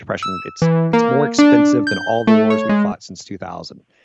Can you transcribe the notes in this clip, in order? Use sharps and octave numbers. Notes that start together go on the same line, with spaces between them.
E6
E3
A#3
D4
G6
A3
C#5
G#3